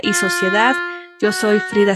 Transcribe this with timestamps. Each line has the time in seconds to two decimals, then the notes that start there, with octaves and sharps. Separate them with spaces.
0.05 F4
1.23 F#4
1.72 A#4